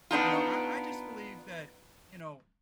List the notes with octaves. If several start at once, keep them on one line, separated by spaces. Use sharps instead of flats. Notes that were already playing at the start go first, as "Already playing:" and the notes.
B3 D4 D#4 F4